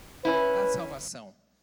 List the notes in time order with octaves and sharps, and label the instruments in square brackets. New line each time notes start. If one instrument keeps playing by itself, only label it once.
[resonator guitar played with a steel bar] C#4 E4 [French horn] B4